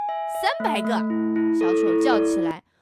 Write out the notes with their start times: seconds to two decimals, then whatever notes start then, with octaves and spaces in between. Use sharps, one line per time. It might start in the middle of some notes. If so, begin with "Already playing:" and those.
Already playing: G#5
0.09 E5
0.35 E5
0.60 A3
0.84 A3
1.10 E4
1.36 E4
1.61 A4
1.87 E4
2.12 D5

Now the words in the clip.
三百个，小丑叫起来